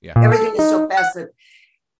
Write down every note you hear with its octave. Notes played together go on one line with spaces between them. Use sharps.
A#2
A4
D#4
F#5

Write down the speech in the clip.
Yeah. Everything is so fast that